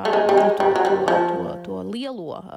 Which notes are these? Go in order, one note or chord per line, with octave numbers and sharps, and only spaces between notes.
A3
G#3
G3
G#3
G3
F#3
G3
F3